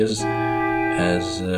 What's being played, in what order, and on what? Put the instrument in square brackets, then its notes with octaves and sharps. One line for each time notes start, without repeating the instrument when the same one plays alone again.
[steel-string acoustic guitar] A#2 E4 [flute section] G4 G#5